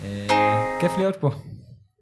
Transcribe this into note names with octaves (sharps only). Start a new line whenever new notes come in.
C4 D#4 G#4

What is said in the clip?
כיף להיות פה.